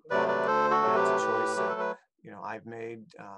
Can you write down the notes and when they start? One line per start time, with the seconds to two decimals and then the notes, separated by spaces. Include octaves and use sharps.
0.10 C3 F#3 A3 B4 D5
0.28 B4 D5
0.46 D2 A4 C5
0.70 F#4 A4
0.83 C3 F#3 A3
0.95 G4 B4
1.19 A2
1.56 F#3 A3 G4
1.69 A4
1.80 B4